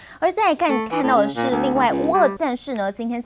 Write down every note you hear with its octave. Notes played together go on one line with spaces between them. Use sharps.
A3
E3
A2
C#3
A#2
D2
D2
C#2
G3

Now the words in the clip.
而再看看到的是，另外乌俄战事呢，今天。